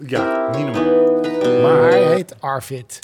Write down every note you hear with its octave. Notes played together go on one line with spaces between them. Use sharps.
C4 E4 G4 A#4
C#5
E3 B3 D#4
B4 A#5 B5
B2 G3
D#5 G5 B5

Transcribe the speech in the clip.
ja, niet normaal. Maar, Maar, hij heet Arvid.